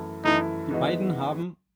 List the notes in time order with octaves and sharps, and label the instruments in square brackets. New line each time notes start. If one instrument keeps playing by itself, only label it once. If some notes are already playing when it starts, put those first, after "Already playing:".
Already playing: [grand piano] F#2 E3 A3 E4
[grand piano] F#2 E3 A3 E4 [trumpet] D#4
[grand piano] E3 G#3 B3 D#4 F#4